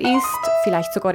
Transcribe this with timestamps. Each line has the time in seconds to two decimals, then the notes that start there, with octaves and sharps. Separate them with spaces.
0.04 F#5
0.14 C6
0.24 D#6
0.34 B5
0.43 E5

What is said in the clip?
ist, vielleicht sogar